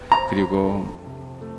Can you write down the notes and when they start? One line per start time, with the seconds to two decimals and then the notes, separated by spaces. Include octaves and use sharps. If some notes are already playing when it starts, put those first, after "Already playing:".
0.12 A#5